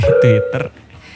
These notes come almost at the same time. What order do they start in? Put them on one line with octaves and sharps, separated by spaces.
C#5 A#4 B4